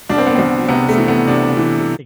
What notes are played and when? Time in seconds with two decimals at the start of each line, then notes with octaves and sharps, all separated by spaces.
0.10 C2 D4
0.18 C4
0.27 B3
0.35 C2 C4
0.68 C3 B3
0.89 A3
0.98 E3
1.08 B3
1.27 C3 D4
1.57 E3